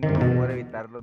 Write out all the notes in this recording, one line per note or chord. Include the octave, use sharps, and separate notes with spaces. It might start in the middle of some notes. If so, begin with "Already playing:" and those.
D#3
G2
E2
B2